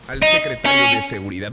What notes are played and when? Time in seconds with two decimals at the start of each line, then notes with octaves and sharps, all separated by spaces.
0.23 D#4
0.66 C#4